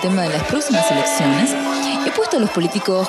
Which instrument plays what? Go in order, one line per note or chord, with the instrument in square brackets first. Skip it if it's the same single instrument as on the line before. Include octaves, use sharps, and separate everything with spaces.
[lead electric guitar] C#4 A5 [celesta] E5